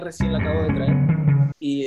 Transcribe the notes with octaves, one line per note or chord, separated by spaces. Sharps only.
C2
E2 G2
F1 G#3 C#4
C#3 F#3 A#3 B3
D#3
C#3